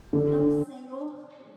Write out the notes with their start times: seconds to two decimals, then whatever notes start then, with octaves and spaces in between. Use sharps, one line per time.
0.13 D3